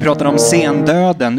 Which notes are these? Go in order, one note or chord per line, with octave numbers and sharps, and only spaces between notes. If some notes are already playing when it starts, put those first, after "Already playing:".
Already playing: D#3 A#3 D#4
A#2 D#3 A#3 D#4
D#3 G#3 D#4